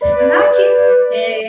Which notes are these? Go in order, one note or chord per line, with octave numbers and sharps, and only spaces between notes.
B4 D5